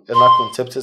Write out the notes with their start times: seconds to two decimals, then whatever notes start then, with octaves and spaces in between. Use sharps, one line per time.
0.14 C6